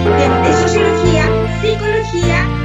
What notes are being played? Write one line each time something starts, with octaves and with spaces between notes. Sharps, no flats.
G#4 A#4 E5 F#5
F#3 A#3 C4
B2 F4 A4
F4
A3 E4
A3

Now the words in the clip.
temas de sociología, psicología